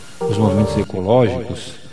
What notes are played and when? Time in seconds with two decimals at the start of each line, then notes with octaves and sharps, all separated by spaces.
0.21 F3 G4 A#4
0.33 G4 A#4
0.40 C#3
0.46 A4 C#5
0.57 D2 A#4 D5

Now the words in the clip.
os movimentos ecológicos,